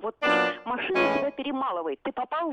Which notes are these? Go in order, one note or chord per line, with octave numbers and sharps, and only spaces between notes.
A#2 F#3 B3 D4
A2 E3 G#3 C#4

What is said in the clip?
Вот ты, машина тебя перемалывает. Ты попал